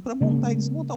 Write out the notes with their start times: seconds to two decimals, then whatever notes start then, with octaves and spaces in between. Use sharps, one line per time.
0.21 C#3 G#3 A#3